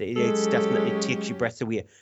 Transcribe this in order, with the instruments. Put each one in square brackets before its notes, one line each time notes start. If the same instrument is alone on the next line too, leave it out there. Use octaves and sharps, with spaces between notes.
[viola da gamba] F#3 C#4 G4 [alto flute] G#3 [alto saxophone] A4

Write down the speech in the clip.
it it's definitely it takes your breath away